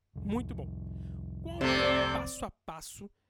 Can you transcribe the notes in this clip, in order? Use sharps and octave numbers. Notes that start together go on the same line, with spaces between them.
C2 F2
C3 A3 C4 D5